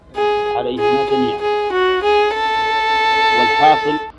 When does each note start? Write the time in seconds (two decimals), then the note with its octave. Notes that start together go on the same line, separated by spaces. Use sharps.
0.16 G#4
0.79 G#4
1.10 G#4
1.41 G#4
1.72 F#4
2.03 G#4
2.35 A4